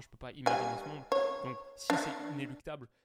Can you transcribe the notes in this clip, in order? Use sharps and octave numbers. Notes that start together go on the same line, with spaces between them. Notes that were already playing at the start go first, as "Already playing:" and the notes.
G3 G#5
C#5
D4